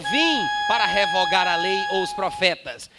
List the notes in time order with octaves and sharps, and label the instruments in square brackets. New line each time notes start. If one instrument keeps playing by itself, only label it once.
[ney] G#5 [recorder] G#6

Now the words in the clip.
vim para revogar a lei ou os profetas.